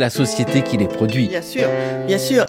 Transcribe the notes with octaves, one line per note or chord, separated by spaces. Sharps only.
A3 G#4
E3 C4 C#5 E5
A4
A5
C3 C#4 F#4